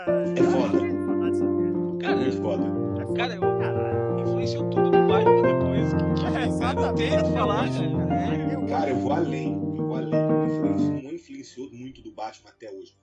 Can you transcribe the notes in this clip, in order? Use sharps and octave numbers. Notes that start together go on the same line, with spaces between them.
F3 D5
F3
G2 F4
G2
G2 F4
G2
G2
G2
G2
F3
F3
F3
G2 G4
G2
F3
G2
A#2
A#2
F3
F3
A#2 G4
A#2
A#2
A#2
F3
A#2
A#2
F3
F3 G4
F3 G4
A#2 A4
F3 A#4
C3 C5
F2
D#3
F2
D#3
D#3
F2
F2
F2 A#4
D#3
F2 D#5
D#3
C3
C3
D#3
F2
G2 F5
D#3
G2
G2
G2
G2
D#3
D#3
G2
D#3
D#3
D#3
D#3 D#5
D#3
D#3
G2
D3